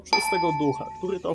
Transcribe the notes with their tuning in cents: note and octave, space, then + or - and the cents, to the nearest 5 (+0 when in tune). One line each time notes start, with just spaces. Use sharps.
A5 -5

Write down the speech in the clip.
przez tego ducha, który to